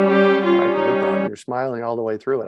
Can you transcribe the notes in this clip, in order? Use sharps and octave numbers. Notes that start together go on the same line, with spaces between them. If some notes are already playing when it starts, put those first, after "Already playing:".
Already playing: G3 C#4
G4
G3 C#4 F4
D#4